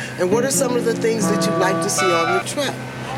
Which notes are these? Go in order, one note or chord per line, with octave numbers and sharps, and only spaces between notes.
D3 G#3 C#4
F3 C#4
D3 E3 F#3
F#5
D5 F#5 D6 E6
F5 G5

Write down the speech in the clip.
And what are some of the things that you'd like to see on the truck?